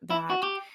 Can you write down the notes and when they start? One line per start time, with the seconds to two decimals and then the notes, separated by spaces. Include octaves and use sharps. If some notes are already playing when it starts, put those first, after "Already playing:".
0.10 E4
0.30 F#4
0.43 G4